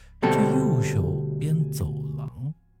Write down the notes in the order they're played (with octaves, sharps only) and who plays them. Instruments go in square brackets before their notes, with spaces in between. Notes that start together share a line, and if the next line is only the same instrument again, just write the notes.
[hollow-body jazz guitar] D2 B2 G3 C4 A4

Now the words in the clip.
这右手边走廊